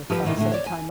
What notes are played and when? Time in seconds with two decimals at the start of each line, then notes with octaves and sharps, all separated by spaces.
0.10 F3 G4 B4
0.25 A#2 D#3 E3
0.37 A2 D3
0.52 C#5 D5
0.66 G#5